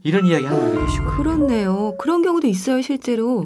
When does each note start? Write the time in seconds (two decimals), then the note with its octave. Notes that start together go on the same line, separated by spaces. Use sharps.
0.17 E6
0.50 D#4 F4 F#4 A4 D#5 E5
0.76 G1 C2 F2 D3 C6 F6
1.41 C#5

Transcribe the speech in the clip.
이런 이야기 하는 분들도 계시거든요. 그렇네요. 그런 경우도 있어요, 실제로.